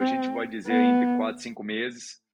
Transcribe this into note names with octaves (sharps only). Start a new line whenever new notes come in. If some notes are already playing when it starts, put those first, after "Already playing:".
Already playing: C4
B3